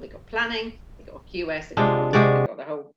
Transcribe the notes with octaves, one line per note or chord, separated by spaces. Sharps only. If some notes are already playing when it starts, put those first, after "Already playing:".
C3 G#3 D4 F4
C3 G#3 F#4 D5